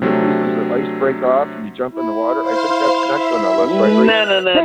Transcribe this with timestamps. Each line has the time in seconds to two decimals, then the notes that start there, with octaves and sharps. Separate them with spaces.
0.02 C3 F#3 A3 D4
1.93 E4
2.41 C5 F5 C6
3.11 E5
3.71 B4
4.03 F#6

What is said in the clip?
the pieces of ice break off and you jump in the water. I think that's next on our list, right? No, no, no, no,